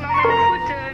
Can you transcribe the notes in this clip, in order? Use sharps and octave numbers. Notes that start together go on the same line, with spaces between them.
A#5
C#6
C6
A#4
A#5